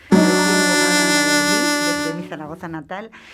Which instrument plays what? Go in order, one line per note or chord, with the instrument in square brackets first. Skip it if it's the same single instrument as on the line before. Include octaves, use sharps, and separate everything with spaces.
[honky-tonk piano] F#3 D#4 [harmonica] D4